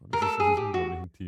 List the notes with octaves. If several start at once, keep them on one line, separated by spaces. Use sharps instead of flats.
A#4
A4
G#4
G4
F#4